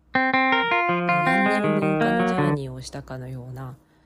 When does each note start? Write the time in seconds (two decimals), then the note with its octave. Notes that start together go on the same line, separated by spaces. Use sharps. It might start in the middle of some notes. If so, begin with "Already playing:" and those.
0.15 C4
0.34 C4
0.52 A#4
0.71 F4
0.89 F3
1.09 F4
1.27 C4
1.46 G#3
1.64 D#3
1.82 D#3
2.01 A#3
2.20 F#3
2.38 D3